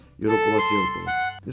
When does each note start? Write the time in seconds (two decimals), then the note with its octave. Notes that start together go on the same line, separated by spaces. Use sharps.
0.28 A4
0.58 C6
1.07 F#5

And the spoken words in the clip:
喜ばせようと思って。